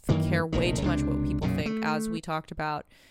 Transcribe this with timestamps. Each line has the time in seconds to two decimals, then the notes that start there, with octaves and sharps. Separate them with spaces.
0.09 F#2 D#3 E3 A#3
0.53 F1 A#1 D#3
0.82 C#2 C3 D4
1.42 B1 F#2 A#2 C#3
1.66 A3